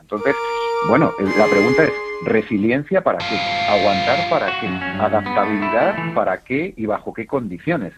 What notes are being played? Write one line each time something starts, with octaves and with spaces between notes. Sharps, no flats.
A#4 D6
D4 G#4 C6
G2 F4
F#4
F#2
C#4
G2
B3
A3
E4
A3
E3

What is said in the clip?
Entonces, bueno, la pregunta es, ¿resiliencia para qué? ¿Aguantar para qué? adaptabilidad, para qué y bajo qué condiciones.